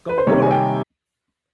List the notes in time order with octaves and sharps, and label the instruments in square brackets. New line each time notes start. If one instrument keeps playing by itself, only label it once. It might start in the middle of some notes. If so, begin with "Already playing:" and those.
[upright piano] B4
C5
C3 D#3 G3 A#3 C#5
G#5
G5